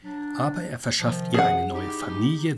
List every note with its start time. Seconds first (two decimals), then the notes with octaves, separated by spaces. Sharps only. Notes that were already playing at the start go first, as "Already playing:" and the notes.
0.04 F#3 D4
1.00 C3 D#3 F3
1.34 G#4 F#5
1.74 D#4 E4 G4